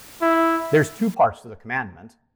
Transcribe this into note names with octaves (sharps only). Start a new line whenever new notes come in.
E4